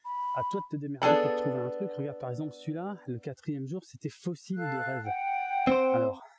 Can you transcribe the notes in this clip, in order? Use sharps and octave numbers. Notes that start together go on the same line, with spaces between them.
B5
B3 D4 G#4 A4 B5
A4 F5 F#6
F#5 G5
C4 C5